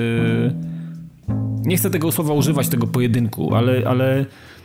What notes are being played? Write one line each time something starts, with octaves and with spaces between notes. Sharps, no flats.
E3 B3 D4
A2 G#3 C4
E3 A3 C4
A2 G#3 C4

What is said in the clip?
e, nie chcę tego słowa używać, tego pojedynku, ale, ale,